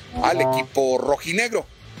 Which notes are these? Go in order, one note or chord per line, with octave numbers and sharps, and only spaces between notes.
E2
A2
C3